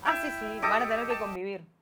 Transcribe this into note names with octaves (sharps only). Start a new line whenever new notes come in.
E4 E5 G5
G4 A4 D#5 D6
A5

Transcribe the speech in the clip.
Ah, sí, sí, van a tener que convivir.